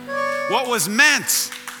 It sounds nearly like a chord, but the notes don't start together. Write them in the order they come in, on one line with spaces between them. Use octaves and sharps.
C#5 D5 C#6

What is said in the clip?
What was meant